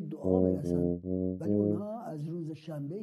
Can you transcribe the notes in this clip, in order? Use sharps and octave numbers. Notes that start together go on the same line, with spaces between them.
F#2
F2
F#2
G#2